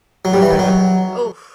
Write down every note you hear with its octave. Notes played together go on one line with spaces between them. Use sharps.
F#3
G3
E3
D#3
F#3